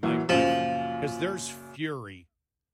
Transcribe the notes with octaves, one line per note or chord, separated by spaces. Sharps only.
A#2 E3 F#3
F#2 A#2 C#3 F3